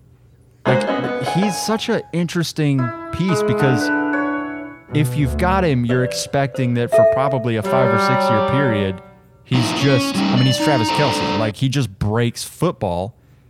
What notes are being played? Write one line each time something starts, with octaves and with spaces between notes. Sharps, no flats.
G#3 A#3 F#4 C5
B3 C#4 D#5
B3
F#5 G#5
G#5
E4
G#3
D3
B4
C#5
B2
D2
B4 C5 D5
C5
A4 E5
F#3 G3
F3 A#3 D#4 E4
C#4
F#3 G3 A3 C#4 D#4
D5
D#4
D4 A4 C5 D5 A#5